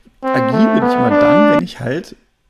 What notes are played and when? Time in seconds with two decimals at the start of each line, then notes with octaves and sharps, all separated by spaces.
0.23 C4
0.52 A3
0.81 B3
1.10 D4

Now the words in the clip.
Agil bin ich immer dann, wenn ich halt